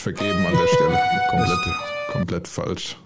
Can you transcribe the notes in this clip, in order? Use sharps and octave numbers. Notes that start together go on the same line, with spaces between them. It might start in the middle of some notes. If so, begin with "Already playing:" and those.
D#5
B4
F#5
D#6
D5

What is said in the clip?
vergeben an der Stelle. komplett, komplett falsch.